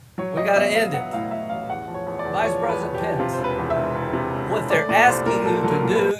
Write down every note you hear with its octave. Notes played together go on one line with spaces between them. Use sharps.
F#3 C#5
A1 D#5
B3 E5
B3 F5
A1 F#5
A2 F5
A2 E5
A1 F5
E2 F#5
F3
C#5
E2
D5
E2
F3 C#5
E2
B4
E2
G4
F3
C3 F4
E1 C5
B4
E2
E5
E1
E1
C3
E1
E1
A3 D5
A#2 D5
C2 C5
A#2 A#4
A#2 A4
F#3 A4
A#4
A#2
B4